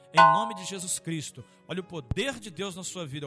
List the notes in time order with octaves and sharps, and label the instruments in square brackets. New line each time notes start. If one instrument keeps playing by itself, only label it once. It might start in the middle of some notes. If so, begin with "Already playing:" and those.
[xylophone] E5 G#5 A#5 C6 F#6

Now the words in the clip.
Em nome de Jesus Cristo. Olha o poder de Deus na sua vida.